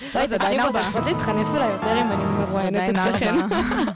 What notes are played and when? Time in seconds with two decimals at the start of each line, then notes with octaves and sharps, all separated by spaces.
0.70 B4
0.97 F2 B2 D#3 E4
1.12 A2 D#3 B3
1.57 D4 E4 C5
1.82 F2 F#3 A3 F5 G#5 A5
2.11 F#2 A#2 D#3 E3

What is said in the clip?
לא, זה עדיין ארבע. יכולות להתחנף אליי יותר אם אני מרואיינת אצלכם.